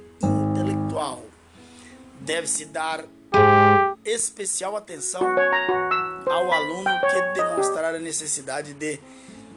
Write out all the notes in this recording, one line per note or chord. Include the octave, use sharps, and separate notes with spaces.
G#1
G#2 G#3 G4
F#4
C#5
A#5
F#4
E6
C5
B5
G5
C#5
C#5
D#5
G4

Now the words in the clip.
intelectual. Deve-se dar especial atenção ao aluno que demonstrar a necessidade de